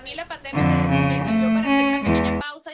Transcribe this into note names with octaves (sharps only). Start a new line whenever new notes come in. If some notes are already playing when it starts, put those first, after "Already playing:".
F2 D3
C#3
A3
C#4
E2 G#3